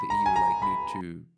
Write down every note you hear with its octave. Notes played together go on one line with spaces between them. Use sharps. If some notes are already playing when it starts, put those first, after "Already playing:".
Already playing: B5
A#5
G#5
A#5
B5